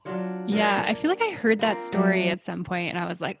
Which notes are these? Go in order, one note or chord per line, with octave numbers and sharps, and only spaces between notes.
F#3 D4 F4 C#5
A#3 D4 F5
A#3 C4 F4
F#3 A3 D4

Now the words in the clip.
Yeah, I feel like I heard that story at some point and I was like,